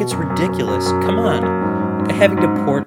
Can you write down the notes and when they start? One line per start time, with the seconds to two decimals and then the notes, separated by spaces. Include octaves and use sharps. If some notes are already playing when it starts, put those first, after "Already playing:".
Already playing: B2
0.11 F#2
0.30 F#2
0.49 F#2
0.67 F#2
0.86 F#2
1.05 F#2
1.24 A#3
1.43 F#2
1.61 G#2
1.80 G#2
1.99 G#2
2.18 G#2
2.37 G#2
2.56 G#2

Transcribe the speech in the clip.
it's ridiculous. Come on. Having to port